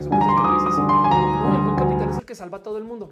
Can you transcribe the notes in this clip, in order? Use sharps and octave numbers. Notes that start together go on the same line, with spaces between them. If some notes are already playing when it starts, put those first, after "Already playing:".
Already playing: D2
D3 G3 G#5
A#5
C6
D6
D2 D#6
D#6
D3 G3
C6
G#5
D2 A#5
D3 G3
D2